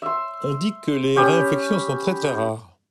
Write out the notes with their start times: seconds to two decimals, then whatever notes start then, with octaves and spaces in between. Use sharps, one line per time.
0.02 E5 C6
1.16 C#4 G4 B5 D#6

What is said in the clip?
On dit que les réinfections sont très très rares.